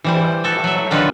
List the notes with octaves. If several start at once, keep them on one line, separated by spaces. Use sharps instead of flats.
E3 G3 C5
F#4 A4 E5
F#3 E5
D3 D#3 F#3 D4 F4 B4